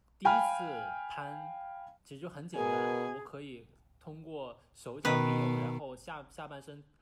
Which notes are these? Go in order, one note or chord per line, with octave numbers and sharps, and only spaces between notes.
F5 G5 G#5 B5 F6
B2 G#4 A#4 G#5
B2 D#3 B4